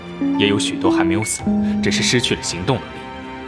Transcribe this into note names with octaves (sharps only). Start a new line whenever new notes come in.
C#4
E4
C#7
G#3